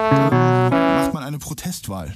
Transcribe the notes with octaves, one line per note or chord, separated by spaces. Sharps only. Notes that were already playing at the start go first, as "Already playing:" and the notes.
Already playing: A3
C#3
B2 F#3
E3 C#4